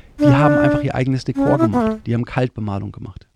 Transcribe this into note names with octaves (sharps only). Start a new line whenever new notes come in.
D4
C#4
D4
C#4
D4
E4
B3
A3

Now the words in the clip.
die haben einfach ihr eigenes Dekor gemacht. Die haben Kaltbemalung gemacht.